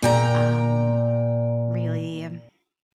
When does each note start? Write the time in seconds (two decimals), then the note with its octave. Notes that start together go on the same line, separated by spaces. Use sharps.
0.02 A#2 G5 A#5